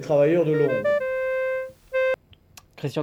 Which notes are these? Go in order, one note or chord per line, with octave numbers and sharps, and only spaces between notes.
A#4
C5
D5
C5
C5